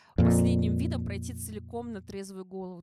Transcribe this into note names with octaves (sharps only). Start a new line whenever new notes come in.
F2 A#2